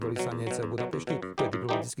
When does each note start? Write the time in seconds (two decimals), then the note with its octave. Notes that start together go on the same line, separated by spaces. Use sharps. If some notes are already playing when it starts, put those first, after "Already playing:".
0.02 E2
0.16 B2 F#3
0.32 E2
0.47 B2 F#3
0.63 E2
0.78 B2 F#3
0.93 E2
1.07 B2 F#3
1.22 F#2
1.38 E3 G3 D#4 G4
1.53 F#2
1.69 E3 G3 D#4 G4